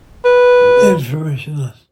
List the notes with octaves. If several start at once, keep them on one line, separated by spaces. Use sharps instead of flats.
B4